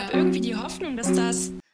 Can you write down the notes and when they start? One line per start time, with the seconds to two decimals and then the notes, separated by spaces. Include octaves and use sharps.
0.13 F#3 C4 F#4
1.03 F#3 C4 F#4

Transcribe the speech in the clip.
habe irgendwie die Hoffnung, dass das,